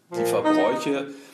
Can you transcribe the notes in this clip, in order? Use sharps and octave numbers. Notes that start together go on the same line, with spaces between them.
A#2 F3
D#4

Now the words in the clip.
die Verbräuche